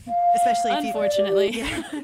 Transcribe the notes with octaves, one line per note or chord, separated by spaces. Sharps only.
F5
D5
G4